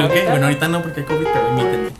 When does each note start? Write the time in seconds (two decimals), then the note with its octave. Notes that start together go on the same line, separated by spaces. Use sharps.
0.10 C5
1.09 A#4
1.25 G#4
1.35 A#4
1.60 F#4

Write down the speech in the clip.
¿ok? ahorita Bueno, no. ahorita no porque hay COVID, pero invítenme.